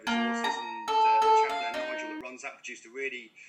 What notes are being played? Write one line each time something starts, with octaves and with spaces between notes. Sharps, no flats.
A#3
A#5
A4
A4
F5
D#4